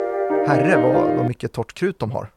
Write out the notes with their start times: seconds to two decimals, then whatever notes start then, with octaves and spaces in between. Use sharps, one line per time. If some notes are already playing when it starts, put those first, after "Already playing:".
Already playing: F4 G4 A#4 D5 F5
0.30 D#4
0.50 D#4
0.73 D#4
0.94 F4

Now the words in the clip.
herre vad, vad mycket torrt krut de har.